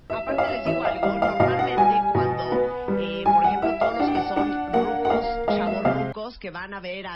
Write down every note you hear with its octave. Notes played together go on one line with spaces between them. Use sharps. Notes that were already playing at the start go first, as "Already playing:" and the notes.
E5
C#4 E5
F5
E5
E3 E5
F5
G3 F5
F5
B2 F5
F#5
G3 G#5
B2
B3
G3
G3 G#5
F#5
E4 E5
F5
D4 F#5
G5
F#5
D4 F#5
A#3 F#5
F#5
A#3 F5
G#3 F5
E5
C3 F5